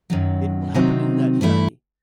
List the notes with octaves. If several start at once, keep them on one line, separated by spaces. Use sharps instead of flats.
F#2 D#3 F#3
C3 D#3 F#3 C4 D#4
G2 E3 A3 E4